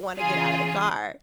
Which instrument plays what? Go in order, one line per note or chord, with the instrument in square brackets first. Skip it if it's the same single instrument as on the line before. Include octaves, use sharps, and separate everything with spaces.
[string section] C#3 E3 F4 G#4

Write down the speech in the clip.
want to get out of the car.